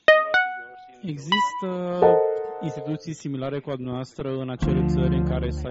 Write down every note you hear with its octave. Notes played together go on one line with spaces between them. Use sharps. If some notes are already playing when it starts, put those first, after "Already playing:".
D#5
F#5
B5
A4 A#4 C5 D#5 F#5 A5
D2 D3 F3